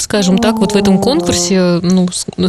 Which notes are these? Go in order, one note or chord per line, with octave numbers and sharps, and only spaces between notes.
C4
A#3
A3
G#3
G3
F3